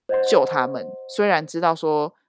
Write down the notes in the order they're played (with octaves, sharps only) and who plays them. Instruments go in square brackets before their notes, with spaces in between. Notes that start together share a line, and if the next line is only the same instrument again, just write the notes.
[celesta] C5 D#5 F#5 C6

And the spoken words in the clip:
救他们。虽然知道说。